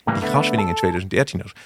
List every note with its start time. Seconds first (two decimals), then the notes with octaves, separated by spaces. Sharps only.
0.07 A2 C#3 E3 G3 A#3
0.22 D3 A3 B3
0.58 A4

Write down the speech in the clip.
die gaswinning in 2013 was.